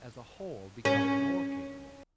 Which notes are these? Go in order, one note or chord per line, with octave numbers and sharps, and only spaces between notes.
C#4